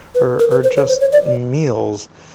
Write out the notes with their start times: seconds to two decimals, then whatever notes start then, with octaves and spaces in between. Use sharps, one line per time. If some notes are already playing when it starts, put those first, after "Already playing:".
0.15 B4
0.40 A#4
0.51 B4
0.64 C5
0.77 C#5
0.89 C5
1.01 C#5
1.13 D5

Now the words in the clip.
or, or just meals,